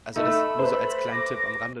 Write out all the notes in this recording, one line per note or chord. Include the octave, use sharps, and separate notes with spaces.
A3 D#4 B5 E6
B4 C5
D6 A#6